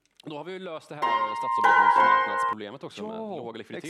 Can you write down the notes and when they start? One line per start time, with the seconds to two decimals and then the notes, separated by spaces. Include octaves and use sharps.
1.02 A#5 C6
1.64 A#4 B4 G5 G#5
1.96 C5 F#5 C6